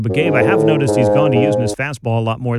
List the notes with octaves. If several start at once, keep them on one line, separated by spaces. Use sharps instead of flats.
F#2
G#2
A2
G#2
G#2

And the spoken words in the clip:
But, Gabe, I have noticed he's gone to using his fastball a lot more.